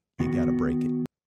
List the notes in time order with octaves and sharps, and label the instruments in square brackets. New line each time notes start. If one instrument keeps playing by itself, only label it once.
[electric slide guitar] D#3 B3 F#4